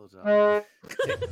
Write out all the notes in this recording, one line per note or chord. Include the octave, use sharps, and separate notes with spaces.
G#3